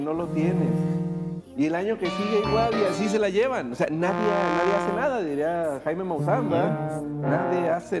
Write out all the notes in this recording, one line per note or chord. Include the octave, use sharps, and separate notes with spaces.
D#3 F3
F#3 D5
C#2 C#3 F#3 A5
E3 G3 D4 D5 D#5
F5
F3
D3
D#3
C3 F3 C#4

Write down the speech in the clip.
no lo tienes. Y el año que sigue igual y así se la llevan. O sea, nadie, nadie hace nada, diría Jaime Maussan. Nadie hace